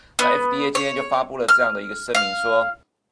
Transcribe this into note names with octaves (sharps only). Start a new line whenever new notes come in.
B3
C#5
F6
F5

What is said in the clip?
那 FDA 今天就发布了这样的一个声明，说